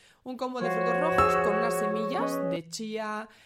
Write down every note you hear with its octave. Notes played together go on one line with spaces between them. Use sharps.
F3 F#4 C#5 F5 G#6
G#4 E6
C#4 B4 D#5